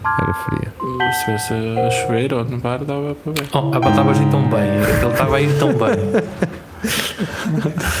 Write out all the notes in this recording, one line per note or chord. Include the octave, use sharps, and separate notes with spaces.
A5 C6 D6 F6 G#6
C6
F#5 A5 G6 B6 F#7 G7
A#4 C5 F#5
E4
G#2 G5
D5
A4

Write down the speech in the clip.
Era fria. Se estivesse a chover ou no bar, dava para ver. Oh, ah, estavas a ir tão bem, era que ele estava a ir tão bem.